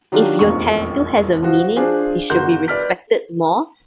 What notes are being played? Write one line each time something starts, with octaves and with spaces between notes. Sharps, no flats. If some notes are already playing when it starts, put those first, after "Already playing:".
D#3 F#3 G3 D4 F4
E1 A1 F2 C#6
F3 F4 F#4
D4 F4 G#4 C5
G1 F#4 A#4 C6 G6
B4 D5 F6 B6